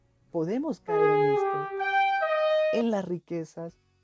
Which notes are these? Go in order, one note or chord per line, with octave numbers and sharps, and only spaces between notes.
G#4
G4
G5
D#5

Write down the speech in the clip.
podemos caer en esto, en las riquezas